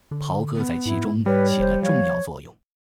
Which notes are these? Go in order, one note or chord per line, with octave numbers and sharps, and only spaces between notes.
D3
B3
G#2 E4
G3 B4 C#5
F1 C5
F3 C#5 F5